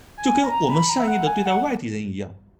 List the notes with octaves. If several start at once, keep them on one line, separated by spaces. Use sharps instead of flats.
G#5
A#5
B5
A#5
E5
F#5
G#5
F#5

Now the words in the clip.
就跟我们善意的对待外地人一样。